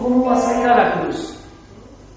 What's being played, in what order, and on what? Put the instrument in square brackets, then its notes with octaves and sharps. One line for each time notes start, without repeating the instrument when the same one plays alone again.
[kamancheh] C4 A#4 [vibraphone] D5 E5 C6